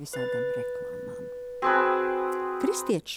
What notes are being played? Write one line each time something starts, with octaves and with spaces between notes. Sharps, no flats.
B4 A6
C4 F#4 G#4 B4 G5 A5